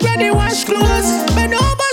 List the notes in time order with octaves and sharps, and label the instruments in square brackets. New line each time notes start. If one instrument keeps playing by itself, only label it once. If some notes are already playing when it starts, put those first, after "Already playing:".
[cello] A#3 [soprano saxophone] F4
[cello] C4
[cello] A#3 [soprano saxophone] G#4
[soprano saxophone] G4
[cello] A#3 [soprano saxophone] F4
[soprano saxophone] D#4
[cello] A#3